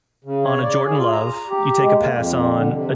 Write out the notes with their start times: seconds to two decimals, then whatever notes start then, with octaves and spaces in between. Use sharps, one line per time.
0.24 C#3
0.45 C#5
0.62 D5
0.85 G#4
0.97 F4
1.13 A#5
1.49 G4
1.81 G#3
1.98 A#3
2.12 F2
2.54 D3
2.73 C3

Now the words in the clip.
on a Jordan Love. You take a pass on a